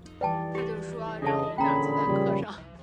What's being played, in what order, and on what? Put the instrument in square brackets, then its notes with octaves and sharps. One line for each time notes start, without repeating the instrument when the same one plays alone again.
[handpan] E3 G3 D5 [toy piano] B4 G5 A5
[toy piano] G4
[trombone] C#3 [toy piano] D4 A4 A5 [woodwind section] D#5
[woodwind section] A#2 G#4 B5 [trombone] D3 [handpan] A#3 C#4 [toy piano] G5 A#5
[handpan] C#3 F3 A#3 [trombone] G3